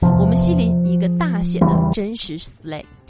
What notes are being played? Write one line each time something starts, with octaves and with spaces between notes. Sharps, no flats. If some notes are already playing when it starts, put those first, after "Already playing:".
E2 C3 F3
E2 C#3 E3 G3